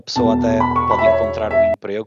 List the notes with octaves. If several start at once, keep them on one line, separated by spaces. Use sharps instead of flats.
E1 E2 B2 A5
B5
C#6
B5
E5
C#5
E5